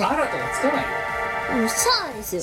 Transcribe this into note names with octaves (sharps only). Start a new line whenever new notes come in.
G4 A4 A#4 D5 E5 F5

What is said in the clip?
あらとかつかないよ。もうさあですよ。